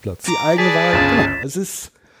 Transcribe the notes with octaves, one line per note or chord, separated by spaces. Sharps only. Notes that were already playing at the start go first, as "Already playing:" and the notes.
A#5 D6
G#4 B4 D5 A5 B6
G1 C#2 C#3 A6 E7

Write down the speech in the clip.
die eigene Wahrheit. Genau. Es ist